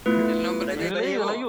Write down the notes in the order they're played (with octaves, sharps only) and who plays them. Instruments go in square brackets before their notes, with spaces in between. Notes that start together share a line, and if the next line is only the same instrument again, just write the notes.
[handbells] A3 B3 E4 F4 B4